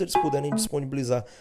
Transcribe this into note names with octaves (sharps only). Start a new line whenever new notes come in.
F#4 G#5
A3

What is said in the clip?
eles puderem disponibilizar